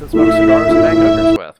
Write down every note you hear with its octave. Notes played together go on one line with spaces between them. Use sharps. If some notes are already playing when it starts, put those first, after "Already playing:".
A2 A3 E4 E5
A2 A3 E4